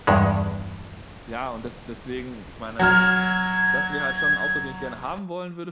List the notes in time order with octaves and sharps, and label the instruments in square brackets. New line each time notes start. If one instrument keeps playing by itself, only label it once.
[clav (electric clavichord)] E2 G2 G#3
[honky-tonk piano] F#3 F6 [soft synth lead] G#6